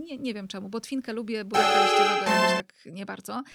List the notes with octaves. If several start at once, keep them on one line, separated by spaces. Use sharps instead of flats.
D4 F#4 G#4 A4 G5 E6
F#3 A3 C4 A5 C6 E7